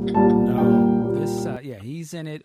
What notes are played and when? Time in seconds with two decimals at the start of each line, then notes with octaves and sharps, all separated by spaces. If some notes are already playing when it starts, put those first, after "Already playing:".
Already playing: C2 A#2 G3 A#3
0.14 C2 A#2 G3 A#3 A5
0.58 A#2 G3 A#3 G5
1.00 A#2 G3 A#3